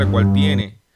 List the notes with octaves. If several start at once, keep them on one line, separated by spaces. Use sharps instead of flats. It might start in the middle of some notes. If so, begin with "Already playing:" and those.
Already playing: G2